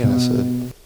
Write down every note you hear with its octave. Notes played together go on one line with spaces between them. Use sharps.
B2